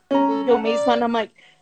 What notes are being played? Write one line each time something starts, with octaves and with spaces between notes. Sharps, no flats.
C#4 A#5
A4
F#5
D5